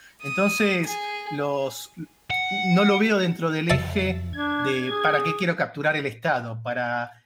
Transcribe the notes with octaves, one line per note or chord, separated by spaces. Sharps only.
D#6
G#4
F#5
F2 E5 A5
D4 G#6
G#4